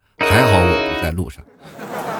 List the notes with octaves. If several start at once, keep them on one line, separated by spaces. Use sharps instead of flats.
C#3 D#4 E4 F#4 A#4 D#5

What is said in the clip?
还好我不在路上